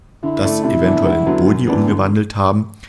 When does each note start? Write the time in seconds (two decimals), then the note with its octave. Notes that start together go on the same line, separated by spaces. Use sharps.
0.23 D3 E4
0.43 A3 D4
0.63 C3 E4
0.84 E3 B3 D4
1.05 E2
1.26 D3 F#3 B3
1.46 F#2
1.67 E3 B3 D4
1.87 D3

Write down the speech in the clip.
das eventuell in Boni umgewandelt haben,